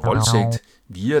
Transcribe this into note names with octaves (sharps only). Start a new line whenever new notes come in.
A#2
A2
A#2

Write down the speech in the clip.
voldtægt via